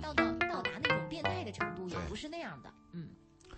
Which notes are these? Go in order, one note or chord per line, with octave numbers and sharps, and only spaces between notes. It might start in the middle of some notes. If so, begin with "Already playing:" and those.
A#3 E4
F4
F#3
B4
B4
D#3 C5
G2 B4
G#3 F4
F3